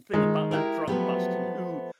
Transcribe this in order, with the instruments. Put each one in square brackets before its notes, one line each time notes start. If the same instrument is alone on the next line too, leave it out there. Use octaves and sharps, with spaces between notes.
[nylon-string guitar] D#3 [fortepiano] G#3
[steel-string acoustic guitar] E4 G4 A#4
[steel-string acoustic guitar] F3 A3 B3 [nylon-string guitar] F#3 G4 B4